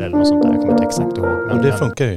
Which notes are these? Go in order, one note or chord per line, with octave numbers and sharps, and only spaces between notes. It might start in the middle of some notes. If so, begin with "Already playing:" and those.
Already playing: F3
D4
A#3
A#3
F3
A#4
A#3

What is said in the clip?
eller något sånt där. Jag kommer inte exakt ihåg. Men, och det funkar ju.